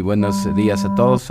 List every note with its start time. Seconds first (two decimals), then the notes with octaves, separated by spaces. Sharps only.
0.14 G3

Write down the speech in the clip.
buenos días a todos,